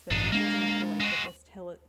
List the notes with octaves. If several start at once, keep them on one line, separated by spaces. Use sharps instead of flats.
A1 G2 D4 D#4
G#3 A#3 C4 D4
G#3 F#4